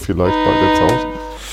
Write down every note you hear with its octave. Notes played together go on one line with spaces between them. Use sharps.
D#4 B4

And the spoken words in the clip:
vielleicht bald ins Haus.